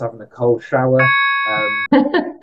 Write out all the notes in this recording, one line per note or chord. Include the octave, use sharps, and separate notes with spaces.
C#6 G#6 C#7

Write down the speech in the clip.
having a cold shower um,